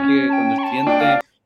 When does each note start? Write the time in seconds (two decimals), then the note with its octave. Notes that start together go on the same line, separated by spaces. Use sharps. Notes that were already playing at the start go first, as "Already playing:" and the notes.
Already playing: C#4
0.29 A5
0.33 G5
0.58 C#6
0.63 A5
0.87 D4 G5
1.00 F5